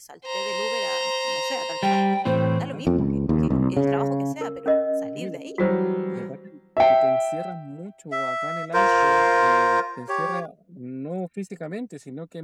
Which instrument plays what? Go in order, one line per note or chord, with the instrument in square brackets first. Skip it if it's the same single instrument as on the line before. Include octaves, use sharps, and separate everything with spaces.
[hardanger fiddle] C5 A#5
[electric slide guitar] G3 [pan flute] G5
[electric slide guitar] A2 E3 C4 [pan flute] C5
[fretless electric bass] F2
C#2
D#2
C2
C#3
[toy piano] A#4
C#4 A#4 D#5
[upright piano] E3 F#3 G3 [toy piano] F#4 C5
[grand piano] E5 G5
[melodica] E5
F4 A#4 C5
G4 C#5